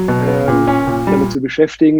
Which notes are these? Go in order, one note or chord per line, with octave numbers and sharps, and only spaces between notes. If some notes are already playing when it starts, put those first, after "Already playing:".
Already playing: F#3
B2
B3
A#2
C#4
A#2
G3